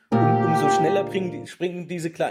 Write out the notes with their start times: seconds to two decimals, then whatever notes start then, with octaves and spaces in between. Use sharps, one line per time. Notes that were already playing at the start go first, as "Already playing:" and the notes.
0.12 D2 A#2 G4 A#4